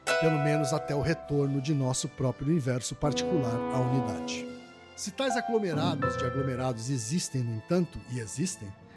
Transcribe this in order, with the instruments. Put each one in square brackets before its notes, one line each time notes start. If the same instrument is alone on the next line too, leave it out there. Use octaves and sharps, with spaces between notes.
[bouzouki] B4 C5 E5 F#5
[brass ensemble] E2 C#3 B3
[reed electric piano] F5 G5
A2 D3 F#3 B3 C#4
F2 B2 B4 C5 E6 A6